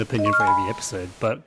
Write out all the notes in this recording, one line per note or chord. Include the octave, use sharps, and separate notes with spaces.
D#5
C#6
F6
G#5
B5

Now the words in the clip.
opinion for every episode, but